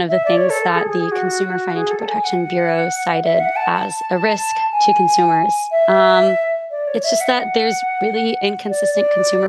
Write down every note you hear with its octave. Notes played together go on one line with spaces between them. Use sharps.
E5
D5
C#5
A4
A4
G#4
G#4
G#4
F#4
G#4
A4
A5
G#5
F#5
E5
F#5
A5
A5
G#5
E5
D5
C#5
E5
F#5
D5
D5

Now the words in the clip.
of the things that the Consumer Financial Protection Bureau cited as a risk to consumers. Um, it's just that there's really inconsistent consumer